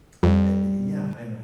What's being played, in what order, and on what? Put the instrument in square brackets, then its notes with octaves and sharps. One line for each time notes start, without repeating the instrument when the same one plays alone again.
[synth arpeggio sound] F2 [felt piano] G3